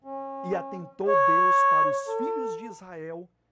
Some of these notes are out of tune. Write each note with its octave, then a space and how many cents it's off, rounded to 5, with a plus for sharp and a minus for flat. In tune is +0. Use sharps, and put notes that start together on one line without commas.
C#4 -30
C#5 -5
A4 +35